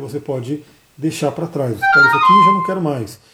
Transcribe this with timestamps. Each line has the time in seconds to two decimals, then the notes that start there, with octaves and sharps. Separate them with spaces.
1.83 G5
1.93 F6
2.03 A#5
2.13 D#6
2.23 C6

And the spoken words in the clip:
Você pode deixar para trás. Você fala, isso aqui já não quero mais.